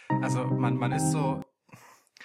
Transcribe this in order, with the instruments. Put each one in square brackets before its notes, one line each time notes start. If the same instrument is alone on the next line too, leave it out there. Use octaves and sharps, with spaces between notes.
[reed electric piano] C3 G3 C4 D#4 A#5
C3 G3 C4 D#4
F2 D#3 G3 C4 D#4 G5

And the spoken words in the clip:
also man, man ist so,